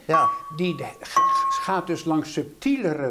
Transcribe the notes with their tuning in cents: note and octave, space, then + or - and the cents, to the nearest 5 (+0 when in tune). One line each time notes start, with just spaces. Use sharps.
C#6 +30
C#6 -40